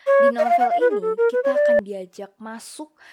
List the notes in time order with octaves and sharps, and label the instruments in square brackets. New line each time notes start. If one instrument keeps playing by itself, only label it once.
[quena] C#5
D#5
F#5
F5
F#5
F5
B4
G#4
A4
A#4
B4
C#5
D5